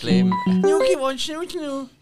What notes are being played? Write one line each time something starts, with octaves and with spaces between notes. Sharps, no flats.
F#3
B5
F#3
G4
C5